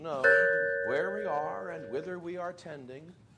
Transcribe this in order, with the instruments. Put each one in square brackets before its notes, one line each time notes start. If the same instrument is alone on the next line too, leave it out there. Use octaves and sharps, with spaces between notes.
[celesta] A#4 C#5 F#6 G6 A6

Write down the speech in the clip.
know where we are and whither we are tending,